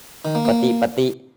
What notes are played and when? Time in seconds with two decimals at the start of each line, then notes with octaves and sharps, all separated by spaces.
0.25 D#3
0.35 A#3
0.45 A#3